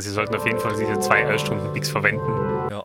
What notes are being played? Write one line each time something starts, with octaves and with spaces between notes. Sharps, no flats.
B2 B4 D5
A4 C5
G3
A4 C5
B2
F#4 A4
G3 F#4 A4
A4 C5
D3 B4 D5
G3
D3
G3
C3 A4 C5
A4 C5
G3 G4 B4
F#4 A4